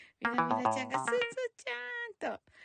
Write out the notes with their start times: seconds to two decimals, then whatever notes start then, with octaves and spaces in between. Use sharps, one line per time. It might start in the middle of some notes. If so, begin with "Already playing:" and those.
0.25 A#3
0.38 E3
0.51 A2
0.65 A2
0.94 C3
1.08 A#3
1.22 A#4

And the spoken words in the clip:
みなみなちゃんが、すずちゃーんと、